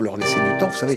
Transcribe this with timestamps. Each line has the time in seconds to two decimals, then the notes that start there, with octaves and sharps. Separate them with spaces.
0.21 A1 C3 G4 A#4 D5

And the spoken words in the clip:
leur laisser du temps. Vous savez.